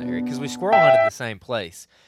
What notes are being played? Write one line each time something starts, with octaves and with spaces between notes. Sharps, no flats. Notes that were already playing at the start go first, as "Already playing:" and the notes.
Already playing: B2 B3 D4
E5 G5